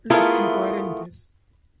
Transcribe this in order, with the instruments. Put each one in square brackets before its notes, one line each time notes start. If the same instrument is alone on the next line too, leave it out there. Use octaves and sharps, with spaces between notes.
[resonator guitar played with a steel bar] A3 B3 E4 F4 G#4 A#4